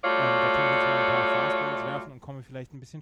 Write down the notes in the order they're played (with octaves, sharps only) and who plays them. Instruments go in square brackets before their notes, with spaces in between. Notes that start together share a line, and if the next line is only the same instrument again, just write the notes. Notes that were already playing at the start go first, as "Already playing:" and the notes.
[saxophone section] G3 A3 F4 F#4 C#5 D5